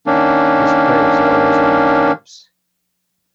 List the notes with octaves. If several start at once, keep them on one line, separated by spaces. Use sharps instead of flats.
D#3 A#3 C#4 D4